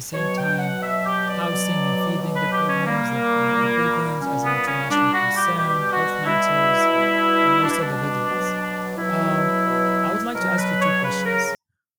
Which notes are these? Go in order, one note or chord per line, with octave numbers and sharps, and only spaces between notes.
B2 F#3 C#5
G5
F#5
B2 F#3 E5
G4
D5
B2 F#3
B2 F#3
B4
G4
C#4
A#2 G3 A#3
A#2 G3
A#2 G3 C#4
B3
C#4
A#2 G3 D4
F#4
G4
B2 G3 G4
F#4
B2 G3 E4
B2 G3
B2 G3 D4
E4
D4
B2 F#3
B2 F#3 E4
B2 F#3
B2 F#3 A#4
B4
C#5
C#3 F#3 B4
A#4